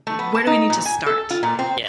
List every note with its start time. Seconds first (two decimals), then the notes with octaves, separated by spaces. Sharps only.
0.07 A3
0.19 B3
0.35 A5
0.47 D#4
0.70 A#2
0.85 G#5
1.06 A4
1.30 F4
1.43 A#2
1.59 C4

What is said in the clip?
where do we need to start yeah.